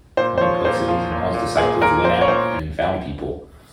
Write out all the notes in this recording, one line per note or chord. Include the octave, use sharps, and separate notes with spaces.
A#2 C5
C5
F3 C#5
A#2 C5
F3
A#2
A#2
A#2 G#4
A#2 A#4
A#2 C5
C#5
A#2 C5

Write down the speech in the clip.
all the places, and all his disciples went out and found people